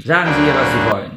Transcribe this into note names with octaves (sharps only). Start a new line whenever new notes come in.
D2 C#3 F#3 A#3 D4 G5